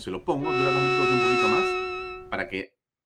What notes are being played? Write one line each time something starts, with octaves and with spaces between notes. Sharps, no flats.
F#4 E6